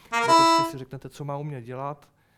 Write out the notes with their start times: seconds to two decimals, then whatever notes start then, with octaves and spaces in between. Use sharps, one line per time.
0.13 A#3
0.20 A#4
0.28 E4